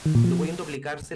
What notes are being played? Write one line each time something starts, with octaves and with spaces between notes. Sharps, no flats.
D#3
A#2
F3